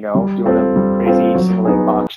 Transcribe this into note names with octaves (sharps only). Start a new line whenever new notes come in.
G3
C4 F4 A4
G3
C4 F4 A4
F#3
B3 D#4 G#4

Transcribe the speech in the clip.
know doing a crazy single leg box